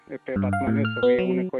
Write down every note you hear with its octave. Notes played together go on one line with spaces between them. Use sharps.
G2
F5
A2
F6
B3
F#3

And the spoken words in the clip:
Epe bat manez, hogei eguneko